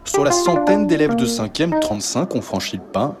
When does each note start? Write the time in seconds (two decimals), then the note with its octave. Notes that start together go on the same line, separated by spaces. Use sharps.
0.14 G4
0.30 F4
0.46 F4
0.56 D4
0.67 D4
1.09 A#3
1.72 D#4